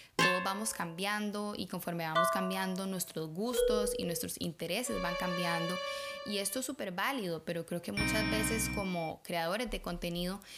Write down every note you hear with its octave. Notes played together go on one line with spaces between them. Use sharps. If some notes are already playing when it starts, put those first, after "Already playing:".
C5 C#5 A5
E5 C6 D6 F#6
A#4 B4
C#5 D5
B1 C#3 C4 D#4 D7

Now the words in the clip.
todos vamos cambiando y conforme vamos cambiando nuestros gustos y nuestros intereses van cambiando y esto es súper válido, pero creo que muchas veces como creadores de contenido